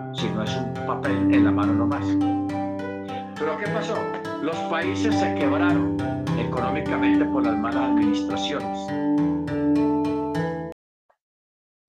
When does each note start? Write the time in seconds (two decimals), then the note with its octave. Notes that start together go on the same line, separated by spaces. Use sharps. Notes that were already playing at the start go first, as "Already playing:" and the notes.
Already playing: C3
0.18 F2
0.47 C3
0.75 C3
1.04 G2
1.33 G2
1.63 G2
1.92 G2
2.21 C4
2.49 G3
2.79 B4
3.08 C4
3.36 A4
3.65 E3
3.95 A4
4.25 E4
4.52 G3
4.82 G2
5.12 G3
5.40 G2
5.69 E2
5.99 C3
6.27 E2
6.57 G3
6.86 D4
7.14 D4
7.44 G4
7.72 D4
8.02 B3
8.30 G3
8.60 G3
8.88 D3
9.18 E2
9.47 D3
9.75 A3
10.04 A3
10.35 E3